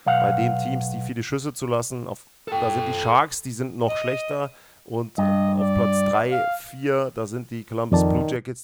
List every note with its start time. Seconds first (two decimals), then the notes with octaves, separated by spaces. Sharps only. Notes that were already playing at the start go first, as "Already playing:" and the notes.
0.06 B1 B2 F5 F#5
2.48 A4 G5
3.89 D#5
5.18 G2 D#5
5.60 D5
6.32 F5
7.92 F2 D#3 D5 A5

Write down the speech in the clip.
bei den Teams, die viele Schüsse zulassen, auf, da sind die Sharks, die sind noch schlechter. Und auf Platz 3, 4, da sind die Columbus Blue Jackets,